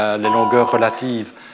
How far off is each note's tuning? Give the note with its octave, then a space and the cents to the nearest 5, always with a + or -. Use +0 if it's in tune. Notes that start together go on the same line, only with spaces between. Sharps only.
F4 +0 F#5 +0 B5 -10